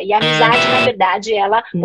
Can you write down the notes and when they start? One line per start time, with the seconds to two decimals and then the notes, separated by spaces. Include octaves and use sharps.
0.22 D#3
0.53 A#2 G4 B4 E5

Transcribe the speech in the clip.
E a amizade, na verdade, ela uhum.